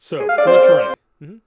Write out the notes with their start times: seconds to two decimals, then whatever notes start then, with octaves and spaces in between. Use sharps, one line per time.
0.20 G#4
0.29 F5
0.38 D5
0.47 C5